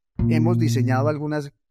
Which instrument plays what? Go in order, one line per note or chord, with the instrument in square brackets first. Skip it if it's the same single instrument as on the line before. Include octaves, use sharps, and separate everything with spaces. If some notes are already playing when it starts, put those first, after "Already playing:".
[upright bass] A#2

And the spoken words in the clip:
hemos diseñado algunas